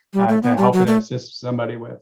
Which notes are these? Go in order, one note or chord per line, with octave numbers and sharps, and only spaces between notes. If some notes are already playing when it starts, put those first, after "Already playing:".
G3
A3
B3
G3
F#3
A3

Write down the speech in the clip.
uh, to help and assist somebody with?